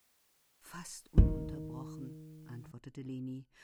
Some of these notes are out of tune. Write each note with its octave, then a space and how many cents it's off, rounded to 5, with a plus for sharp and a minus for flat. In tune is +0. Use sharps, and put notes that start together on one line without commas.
D#3 +5